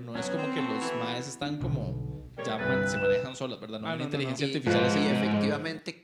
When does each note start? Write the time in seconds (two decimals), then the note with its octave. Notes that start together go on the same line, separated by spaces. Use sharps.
0.15 F#3 B3 C#4
0.38 C4
0.58 B3 F#4 A4
0.81 E3
1.42 D4
1.60 B1 G2 B2 D3
2.38 G3 A#4 C#5
2.59 G1 C2 B4 A6
2.96 B4 E7
4.66 G#2 F3 B4